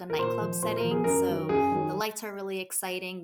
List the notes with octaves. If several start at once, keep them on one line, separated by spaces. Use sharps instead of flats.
A#4
A#2 C5
F3
A#2 C5
A#4
F3
G#4
F#2 A#4
D#3 F#3
F#2 G#4
D#3 F#3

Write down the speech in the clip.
a nightclub setting. So the lights are really exciting.